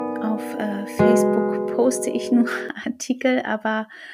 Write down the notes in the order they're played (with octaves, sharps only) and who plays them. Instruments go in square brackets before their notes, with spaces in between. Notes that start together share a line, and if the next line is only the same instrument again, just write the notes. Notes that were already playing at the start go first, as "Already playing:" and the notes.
Already playing: [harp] B3 [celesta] D#4 A#4 D5 G#5
[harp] G#3 [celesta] F#4 B4 D#5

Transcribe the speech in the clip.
auf äh, Facebook poste ich nur Artikel, aber